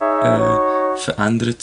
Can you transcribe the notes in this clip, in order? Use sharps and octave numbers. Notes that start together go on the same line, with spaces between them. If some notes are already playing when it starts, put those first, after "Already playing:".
Already playing: D#4 G#4 C#5 E5
D#4 F#4 C#5